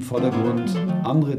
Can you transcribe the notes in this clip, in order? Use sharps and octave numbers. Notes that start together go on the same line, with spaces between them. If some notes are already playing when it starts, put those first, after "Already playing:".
D2 F3 B3 C4 F4
A#3 B3 C#4 E4 F4
D#2 G#2 D#3 B3 C5
F4
A4 D5 C6
D#3 A3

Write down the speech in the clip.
Vordergrund, andere